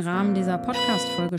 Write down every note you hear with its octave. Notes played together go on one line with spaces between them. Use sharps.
F2 A#2
B4 B5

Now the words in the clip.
Rahmen dieser Podcast-Folge